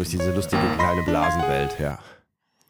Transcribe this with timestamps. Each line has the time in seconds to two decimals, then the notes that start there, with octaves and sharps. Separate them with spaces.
0.20 C#5
0.53 G#1 A#3 G5
0.79 D#5 B5 C6 A#6 B6
1.08 D4
1.22 F5 C6 G#6
1.39 G#4 F#5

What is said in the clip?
durch diese lustige kleine Blasenwelt, ja. Ja,